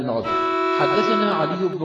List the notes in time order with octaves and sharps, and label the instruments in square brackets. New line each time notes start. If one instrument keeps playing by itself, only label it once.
[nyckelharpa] E4 F#4